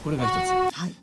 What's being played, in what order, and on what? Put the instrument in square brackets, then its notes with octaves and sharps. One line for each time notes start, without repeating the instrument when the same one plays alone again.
[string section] F#4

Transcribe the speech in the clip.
これが一つ。はい。